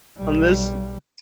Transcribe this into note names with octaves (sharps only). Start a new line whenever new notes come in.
B1 G3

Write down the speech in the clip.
on this.